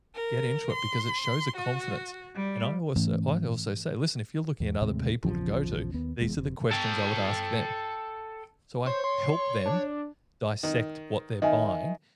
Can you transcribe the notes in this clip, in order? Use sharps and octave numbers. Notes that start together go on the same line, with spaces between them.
A#4
C6
F#4
G3
G#2 E3 A3 C#4
E2
D#2 A2 C3 G#3
A#1 E2 C#3 F3
D#2 B3
D#1 E2 G#3
F1 C3
A4 G5
C5 C#5
C6
D4
D#3
D#3 D#5 E5 G#5